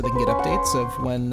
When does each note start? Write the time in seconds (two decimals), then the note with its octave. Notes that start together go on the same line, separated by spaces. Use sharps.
0.03 C5
0.15 B4
0.27 C#4
0.39 F#5
0.51 C5